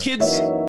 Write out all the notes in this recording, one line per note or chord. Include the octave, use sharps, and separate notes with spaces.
F#2 E3 A#3 D#4 F#4 C#5 E5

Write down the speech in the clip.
kids